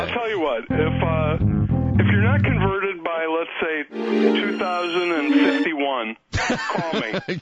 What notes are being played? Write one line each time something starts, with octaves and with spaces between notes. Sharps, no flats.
E1 C4
D1 G1 G#2
E1 E2 C4
G2 A#2
G#1
A3 D4 F4 G4 G#4 A#4
F6
C#4 D4 A#4 A5 A6